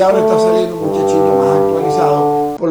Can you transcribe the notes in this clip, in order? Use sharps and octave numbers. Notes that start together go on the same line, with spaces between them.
A3
G2
D3